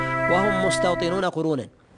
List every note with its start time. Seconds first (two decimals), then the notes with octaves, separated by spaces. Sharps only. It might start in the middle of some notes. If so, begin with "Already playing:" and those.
Already playing: C3 E4
0.17 E5
0.64 E4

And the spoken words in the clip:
وهم مستوطنون قرونا.